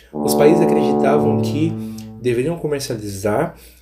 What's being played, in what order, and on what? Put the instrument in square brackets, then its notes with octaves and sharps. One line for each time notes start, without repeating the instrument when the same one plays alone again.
[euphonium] D2
[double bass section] A2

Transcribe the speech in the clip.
Os países acreditavam que deveriam comercializar